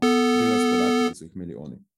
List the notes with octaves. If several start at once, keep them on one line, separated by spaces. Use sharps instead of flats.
B3 A4